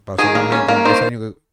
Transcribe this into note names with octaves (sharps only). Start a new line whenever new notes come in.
D#3 G#4
A#3
C#4
A#3
D#3 C5